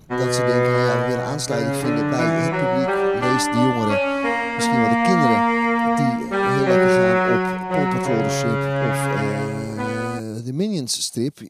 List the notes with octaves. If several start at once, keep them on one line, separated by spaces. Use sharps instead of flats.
B2
C#3
D3
E3
F#3
G3
D4
D4
C#4
A#3
A#3
G3
F#3
F#3
C#3
B3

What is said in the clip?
Dat ze denken, nou ja, we willen aansluiting vinden bij het publiek, lees de jongeren, misschien wel de kinderen, die eh, heel lekker gaan op Paw Patrol de strip of eh, de Minions strip.